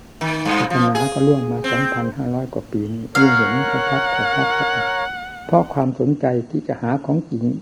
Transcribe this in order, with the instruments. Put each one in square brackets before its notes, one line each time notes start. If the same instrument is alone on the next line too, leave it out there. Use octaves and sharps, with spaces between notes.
[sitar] D#3
G2
F3
G#4
C4
[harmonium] A#4 C#5 [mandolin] F5 [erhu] F#5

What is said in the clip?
ศาสนาก็ล่วงมาสองพันห้าร้อยกว่าปีนี้ ยิ่งเห็นเขาชัดเขาชัดเข้าไปเพราะความสนใจที่จะหาของจริง